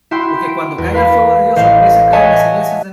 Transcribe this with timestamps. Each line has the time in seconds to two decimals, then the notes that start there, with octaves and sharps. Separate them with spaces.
0.11 E4 F#4 G5 C6
0.48 D7
0.78 E2
0.94 B4 F5 B5
1.56 A1 C5 D#5 F5
2.13 C#5 D#5 E5 F#5 G#5 A5